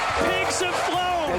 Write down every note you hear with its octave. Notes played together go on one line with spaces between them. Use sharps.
A#4 C#5 E5 F5 D6 F6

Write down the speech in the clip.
Pigs have flown.